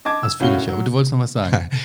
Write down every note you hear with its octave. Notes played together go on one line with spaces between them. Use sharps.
D#5 A5 D6 G#6
E6
E1 A2 C#4 F#4 F5 G7
F#3